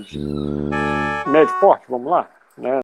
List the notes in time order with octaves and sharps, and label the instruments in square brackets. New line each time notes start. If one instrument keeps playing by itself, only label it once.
[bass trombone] D2
[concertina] A4 D5 G#5
F#4